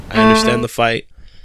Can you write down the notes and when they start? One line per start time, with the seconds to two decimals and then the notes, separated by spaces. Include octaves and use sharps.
0.14 A3